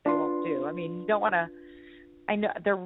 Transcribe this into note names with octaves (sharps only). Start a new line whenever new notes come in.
D4 F4 B4 C6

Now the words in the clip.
they won't do. I mean, you don't want to. I know they're